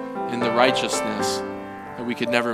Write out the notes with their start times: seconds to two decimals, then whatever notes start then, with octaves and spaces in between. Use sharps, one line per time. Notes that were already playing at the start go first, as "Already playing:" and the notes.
Already playing: A3 C4
0.15 G3
0.41 C2 A4 D5
0.59 D5
0.67 C2 G4 C5
0.93 C4 A4 D5
1.19 G2 G4 C5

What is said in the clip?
in the righteousness that we could never